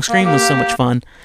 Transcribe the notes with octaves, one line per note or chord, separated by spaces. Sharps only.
A#3
A#3 G4
A#3
A#3